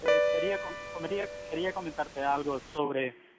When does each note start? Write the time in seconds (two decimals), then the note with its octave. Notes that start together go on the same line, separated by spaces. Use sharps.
0.06 B4 D5